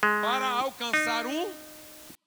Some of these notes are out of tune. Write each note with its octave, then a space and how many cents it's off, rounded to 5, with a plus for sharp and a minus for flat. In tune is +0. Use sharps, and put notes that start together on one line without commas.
G#3 +10
D#4 -25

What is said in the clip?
para alcançar um